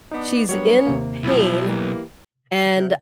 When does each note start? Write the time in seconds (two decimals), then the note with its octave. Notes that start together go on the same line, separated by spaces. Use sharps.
0.12 B3 D4 D#4
0.49 F#3 G3 B3 D4 A#4 C#5
0.87 D#2 C3 A#3
1.23 B1 F3 G3 E4
1.67 E3 A#3 G4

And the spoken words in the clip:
she's in pain, and.